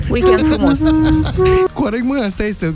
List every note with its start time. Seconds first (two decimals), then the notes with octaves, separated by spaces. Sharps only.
0.21 F#4
0.40 D#4
0.60 C#4
0.80 D#4
1.37 F#4